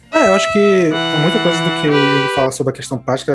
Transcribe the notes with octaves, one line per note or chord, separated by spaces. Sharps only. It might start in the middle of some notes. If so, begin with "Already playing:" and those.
E5
E3 F#5
G4 B4